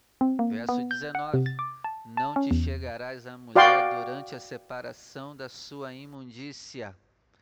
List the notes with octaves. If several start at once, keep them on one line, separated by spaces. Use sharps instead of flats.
C4
A#3
B3
G6
F#5
C3
A6
D6
A5
A5
C#4
E2
F#4 D5 F5 G5 C6